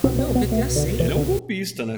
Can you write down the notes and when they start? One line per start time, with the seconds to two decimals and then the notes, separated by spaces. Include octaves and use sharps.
0.04 C2 B2 C4
0.19 C4
0.35 B3
0.52 A3
0.76 D3
1.00 E3
1.16 D3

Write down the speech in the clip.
Não, o PT aceita. Ele é um golpista, né?